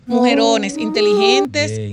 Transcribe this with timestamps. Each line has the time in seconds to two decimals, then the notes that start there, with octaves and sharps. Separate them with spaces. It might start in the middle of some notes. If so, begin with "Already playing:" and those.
0.07 B3
0.30 C#4
0.73 D#4
0.95 G#4
1.17 G4